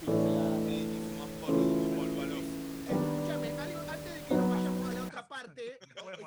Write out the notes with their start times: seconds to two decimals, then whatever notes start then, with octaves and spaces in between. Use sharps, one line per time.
0.07 A2 E3 A3 D4
1.48 C#3 E3 A3 C#4 F4
2.89 D#3 G3 B3 D4
4.30 F#3 B3 D#4